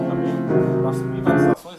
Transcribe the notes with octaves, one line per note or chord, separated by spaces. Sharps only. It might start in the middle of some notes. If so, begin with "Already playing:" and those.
Already playing: C#3 F3 A3 C4 E4
C3 D#3 F#3
C#3 F3 A3 D4